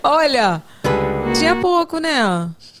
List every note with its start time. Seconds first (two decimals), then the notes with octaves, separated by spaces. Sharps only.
0.84 C#2 D3 G3 G#4 B4
1.20 A#3 F#4